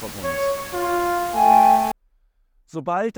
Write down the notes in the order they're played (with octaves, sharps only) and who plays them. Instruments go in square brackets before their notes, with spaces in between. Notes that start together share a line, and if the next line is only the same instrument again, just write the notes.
[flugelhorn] C#5
F4
[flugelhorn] A3 [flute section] G5 G#5